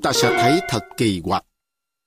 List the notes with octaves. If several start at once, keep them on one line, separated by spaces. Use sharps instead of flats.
A#4
F#4
F4
F5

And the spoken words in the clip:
ta sẽ thấy thật kỳ quặc.